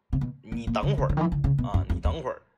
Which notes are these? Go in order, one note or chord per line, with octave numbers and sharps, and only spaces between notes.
C3
B2
A#2
A#2
D3
C#3
D3
D#3
E3
D3
C#3
B2
F#2
F2
E2